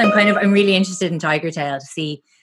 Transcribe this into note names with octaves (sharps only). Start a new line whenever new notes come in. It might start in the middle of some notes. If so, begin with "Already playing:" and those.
D#5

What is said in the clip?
I'm kind of I'm really interested in Tiger Tail to see